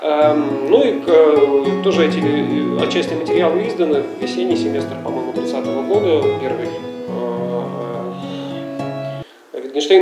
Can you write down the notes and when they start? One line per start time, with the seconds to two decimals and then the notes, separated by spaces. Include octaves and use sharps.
0.22 B2 E4
0.50 C#4
0.79 C#4
1.07 C#4 F#4
1.36 C#4 G#4
1.64 F#3 F#4
1.93 F#3 F#4
2.10 F#4
2.22 B2 G#4
2.50 F#3
2.79 C#4 F#4
3.07 B2 B4
3.28 G#4
3.36 F#3 F#4
3.64 E4 F#4
3.93 E4 F#4
4.22 B3 F#4
4.50 G#2 E4
4.79 E3
5.08 E4
5.36 B3 B4
5.64 E4 C#5
5.93 G#2 F#5
6.22 E3 G#4
6.50 E4
6.65 B4
6.79 B3
7.08 F#3
7.37 C#3
7.65 F#3
7.93 C#3
8.22 C#4
8.50 E4
8.79 C#3 E5